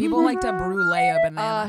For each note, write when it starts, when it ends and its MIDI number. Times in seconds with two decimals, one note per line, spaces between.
0.14 0.25 64
0.32 0.73 66
0.76 0.92 89
0.94 1.12 78
1.14 1.24 76